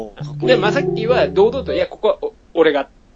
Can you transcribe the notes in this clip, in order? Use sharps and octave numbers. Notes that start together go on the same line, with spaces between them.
D3
E4 F#4
F3 F4 G4
F#4
F4 G4
D#2 F#4 G#4
D#2
C5 D5